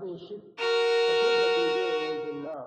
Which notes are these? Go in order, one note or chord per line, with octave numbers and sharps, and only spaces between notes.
F#4 A#4